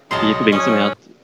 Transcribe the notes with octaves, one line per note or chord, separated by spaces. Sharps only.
B1 C#3 F#3 D#5 A5 A#5 C6
F#3 C#4 D4 G#4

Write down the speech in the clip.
i forbindelse med at